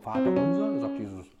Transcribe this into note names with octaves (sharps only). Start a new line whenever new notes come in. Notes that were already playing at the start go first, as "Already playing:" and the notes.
C4
F#3
C#4